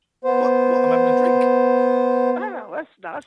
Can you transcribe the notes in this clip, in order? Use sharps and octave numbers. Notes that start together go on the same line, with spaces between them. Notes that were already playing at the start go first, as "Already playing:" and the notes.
B3 C5